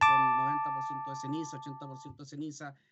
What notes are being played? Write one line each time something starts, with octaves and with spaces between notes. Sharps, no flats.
A5 D6